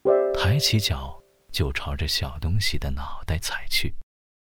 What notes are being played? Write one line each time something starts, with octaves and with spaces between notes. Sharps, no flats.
G4 C5 D5 E5